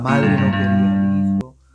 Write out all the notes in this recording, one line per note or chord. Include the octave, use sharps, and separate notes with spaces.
A#2
G2
G2
G2